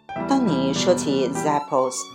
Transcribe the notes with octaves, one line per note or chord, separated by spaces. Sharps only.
G5
E2 E3 G3 E5
E2 E3 G3
E2 B2 G3 D5
E2 B2 G3
E3 G3 G4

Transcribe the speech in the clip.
当你说起 Zappos